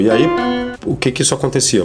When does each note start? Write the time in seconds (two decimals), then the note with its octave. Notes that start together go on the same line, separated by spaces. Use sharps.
0.10 F4
0.37 B3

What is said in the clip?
E aí, o que que isso acontecia?